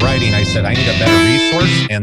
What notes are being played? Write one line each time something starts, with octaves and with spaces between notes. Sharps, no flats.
D#1 F2 G#2 C5
F#4 E5
E4 A4
C3 E3 F3 G3 B4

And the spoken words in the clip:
writing, I said, I need a better resource. And